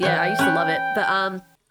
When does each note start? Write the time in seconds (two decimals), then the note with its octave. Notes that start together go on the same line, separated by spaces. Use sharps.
0.03 E3 C#5 G5
0.39 C#4 B4 C#5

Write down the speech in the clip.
Yeah, I used to love it. But um,